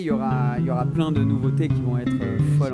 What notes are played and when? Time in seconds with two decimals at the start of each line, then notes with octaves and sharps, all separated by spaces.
0.10 A3
0.31 C#3
0.58 E3
0.81 C#3
0.95 E3
1.16 A2
1.43 C#3
1.70 C3
2.06 C4
2.21 G2
2.39 D3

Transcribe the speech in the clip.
Il y aura, il y aura plein de nouveautés qui vont être euh, folles.